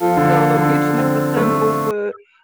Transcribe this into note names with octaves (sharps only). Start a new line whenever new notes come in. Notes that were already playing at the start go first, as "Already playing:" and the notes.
Already playing: F3 F4 A4
D3
D3
C4
A3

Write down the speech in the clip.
ideologicznych występów